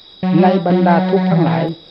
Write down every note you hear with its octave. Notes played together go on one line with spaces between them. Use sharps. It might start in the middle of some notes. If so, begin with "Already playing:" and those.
F#3
G3
F#3
F#3
E3
E3